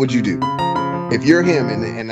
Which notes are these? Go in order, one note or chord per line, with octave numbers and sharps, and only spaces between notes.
C3
C3
C#3 B5
F3 A#5
C#3 B5
F3
C3
C3
C#3
F3
A#2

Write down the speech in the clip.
would you do if you're him and and